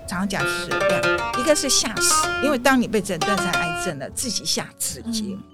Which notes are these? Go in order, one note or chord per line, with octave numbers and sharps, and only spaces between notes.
F3
F3
G3
F3
F3
A#3
G4
F4
D#4
F4
G4
F4
F4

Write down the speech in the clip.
常常讲就是两个，一个是吓死，因为当你被诊断成癌症了，自己吓自己